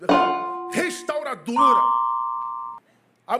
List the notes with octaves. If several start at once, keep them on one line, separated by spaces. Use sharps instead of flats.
F4 F#5
A#5 C6 D6